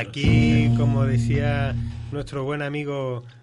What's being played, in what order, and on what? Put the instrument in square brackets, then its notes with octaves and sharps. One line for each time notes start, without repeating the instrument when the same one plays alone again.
[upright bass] E1 A#2